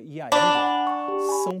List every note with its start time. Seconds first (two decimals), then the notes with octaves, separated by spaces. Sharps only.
0.32 D4 B5
0.55 F#5 G#5
0.87 C#6
1.08 G4
1.29 G#5 B5